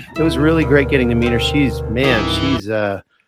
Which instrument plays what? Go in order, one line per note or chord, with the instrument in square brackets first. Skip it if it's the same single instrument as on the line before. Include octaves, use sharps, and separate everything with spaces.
[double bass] D2 B2 [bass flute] E4 [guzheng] E5
[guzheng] G2 [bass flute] A#4
[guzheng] C4 C5
[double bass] C2 G2 [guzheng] D#3 G#4 [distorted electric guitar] E3